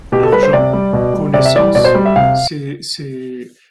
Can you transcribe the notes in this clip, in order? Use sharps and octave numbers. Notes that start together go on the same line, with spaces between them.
B2 G4
A4
G3 B4
C5
C3 D5
G3
B2
G3
C3 D5
E5
E3 G3 D5
B2 D5
C5
G3
E5
C3 F5